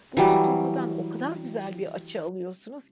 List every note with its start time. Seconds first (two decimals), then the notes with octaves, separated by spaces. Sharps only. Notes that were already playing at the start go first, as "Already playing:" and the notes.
0.17 E3 F#3 G3